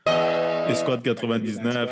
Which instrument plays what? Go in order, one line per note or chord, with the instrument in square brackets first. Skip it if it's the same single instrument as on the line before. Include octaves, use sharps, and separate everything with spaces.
[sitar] E2 D#5